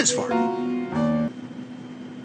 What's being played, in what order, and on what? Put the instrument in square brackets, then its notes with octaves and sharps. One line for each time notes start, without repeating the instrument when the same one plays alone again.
[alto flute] B4
[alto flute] A#3 [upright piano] F4 F#4 A#5
[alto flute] B3
[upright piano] D#2 D5 [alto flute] A#3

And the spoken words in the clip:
as far.